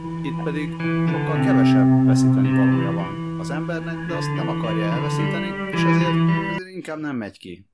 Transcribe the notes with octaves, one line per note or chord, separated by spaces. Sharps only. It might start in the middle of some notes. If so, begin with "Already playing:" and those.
Already playing: E3
E3
D3
C3
C3
E3
E3
D3
E3
E3
D3
G3
E3
E3
G3